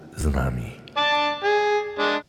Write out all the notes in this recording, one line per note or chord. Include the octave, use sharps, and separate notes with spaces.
D5 A5
G#4
G#3 D4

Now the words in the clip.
z nami.